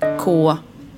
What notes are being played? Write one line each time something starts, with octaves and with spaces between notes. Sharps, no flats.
D3 D#5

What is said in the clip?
K